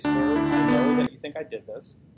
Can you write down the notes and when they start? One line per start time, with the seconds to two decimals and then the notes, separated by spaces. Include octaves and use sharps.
0.04 D2 D4
0.21 D2
0.36 D3 E4
0.52 D3 D4
0.68 E2 B3